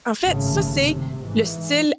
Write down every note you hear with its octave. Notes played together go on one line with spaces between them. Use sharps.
G#1 G2 A#2 C#3 A3
C3
G#2 E3